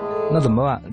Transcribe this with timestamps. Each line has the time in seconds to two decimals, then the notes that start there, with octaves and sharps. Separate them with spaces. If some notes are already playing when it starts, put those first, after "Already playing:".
Already playing: A2 E3 G#3
0.11 A4